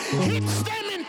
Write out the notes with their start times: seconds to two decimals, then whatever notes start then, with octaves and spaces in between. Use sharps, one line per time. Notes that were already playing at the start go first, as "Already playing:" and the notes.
0.13 C#3
0.19 F#3
0.25 G#2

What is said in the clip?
hits them in